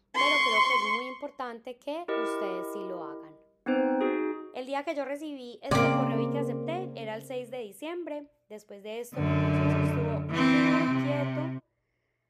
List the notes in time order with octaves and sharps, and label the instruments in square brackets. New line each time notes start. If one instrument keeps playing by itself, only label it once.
[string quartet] C6 C#6
[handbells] E4 G4 A#4 D#5
B3 C4 D#4 C5
D#4 F#4 G#4
[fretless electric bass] C#3 [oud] A#3 C4 [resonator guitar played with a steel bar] D5
[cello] F#2 D3
E3 C4
C3